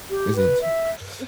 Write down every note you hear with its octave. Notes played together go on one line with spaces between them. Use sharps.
G4
B4
E5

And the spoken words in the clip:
Извините.